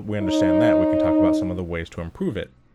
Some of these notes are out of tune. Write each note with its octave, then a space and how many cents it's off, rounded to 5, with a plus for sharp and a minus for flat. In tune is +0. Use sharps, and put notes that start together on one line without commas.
D#4 +0 C#5 -15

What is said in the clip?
we understand that, we can talk about some of the ways to improve it.